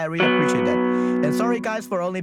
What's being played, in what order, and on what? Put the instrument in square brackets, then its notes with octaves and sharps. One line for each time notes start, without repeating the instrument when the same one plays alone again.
[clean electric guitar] F#3 B3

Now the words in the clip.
I really appreciate that. And sorry, guys, for only